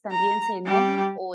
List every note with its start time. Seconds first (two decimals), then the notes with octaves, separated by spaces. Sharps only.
0.11 A#5
0.65 G3 G4